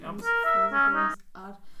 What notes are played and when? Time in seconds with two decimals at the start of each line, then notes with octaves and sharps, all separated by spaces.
0.24 A#4
0.45 E5
0.73 C#4
0.95 D#4